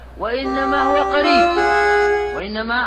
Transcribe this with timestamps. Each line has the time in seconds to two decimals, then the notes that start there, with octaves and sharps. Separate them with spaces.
0.44 G4
1.24 F4 E6
1.57 G#4 F#5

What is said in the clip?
وإنما هو قريب وإنما